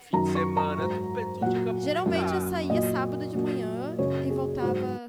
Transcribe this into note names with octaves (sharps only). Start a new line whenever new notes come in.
F#2 D#3 F#3 A#5
C#6
A#5
G#2 F#3
A#2 F#3 F#5
F#2 F#3
A#2 F#3 D#5
A#2 F#3
F#2 C#3 F#3 C#5
G#4
G#2 F#3 F#4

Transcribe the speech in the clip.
fim de semana, tu, tu tinha que. Geralmente eu saía sábado de manhã e voltava